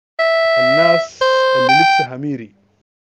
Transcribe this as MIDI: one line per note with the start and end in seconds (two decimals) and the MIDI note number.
0.19 1.01 76
1.21 1.65 72
1.69 2.01 79